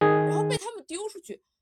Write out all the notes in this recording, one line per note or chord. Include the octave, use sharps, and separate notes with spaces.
D#3 G#4